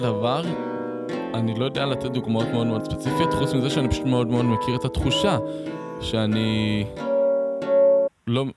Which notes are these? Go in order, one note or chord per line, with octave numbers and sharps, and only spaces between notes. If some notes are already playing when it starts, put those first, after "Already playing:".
Already playing: E3 G#3 B3
B2 G3 A#3 D#4
F3 A3 C4
C#3 F#3 A3
D#3 G#3 C4 F4
C3 D#3 G#3 B3
G3 A#3 D#4 G4
G#3 B3 E4 A4
D#3 G#3 C#4 E4
C3 E3 A3
G3 B3 D4 F4
G3 A#3 C#4
F#3 A3 C#4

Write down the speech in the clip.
דבר, אני לא יודע לתת דוגמאות מאוד מאוד ספציפיות, חוץ מזה שאני פשוט מאוד מאוד מכיר את התחושה שאני... לא,